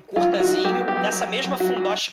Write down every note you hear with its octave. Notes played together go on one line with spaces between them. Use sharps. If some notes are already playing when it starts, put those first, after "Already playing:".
F#3 F4
F#3
F#4
D#4
F#3 G4
B3
G4
F#3
F#3
F#3
F#3
F#3 F#4
F#3 F#4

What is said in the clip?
curtazinho dessa mesma Fundoshi